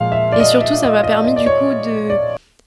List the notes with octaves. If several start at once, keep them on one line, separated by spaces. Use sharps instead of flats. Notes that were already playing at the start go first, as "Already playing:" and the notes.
Already playing: A#2 F3 G#3 F5
E5
D5
D#5
E5
D#5
D#5
D#5
D5
C#5
D5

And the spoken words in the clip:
Et surtout, ça m'a permis du coup de,